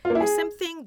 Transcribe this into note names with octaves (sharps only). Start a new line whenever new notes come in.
F4
A#3
E4
G#4